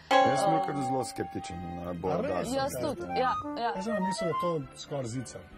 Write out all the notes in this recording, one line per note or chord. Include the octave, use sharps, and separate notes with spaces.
C#4 C5 C#5 G5
F4
G5
D#6
D4
A#4
A5
D#5
A#5
E5
C6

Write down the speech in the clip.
Jaz sem bil uh, zelo skeptičen. Jaz tudi. Ja, ja. Jaz sem mislil, da to skoraj zica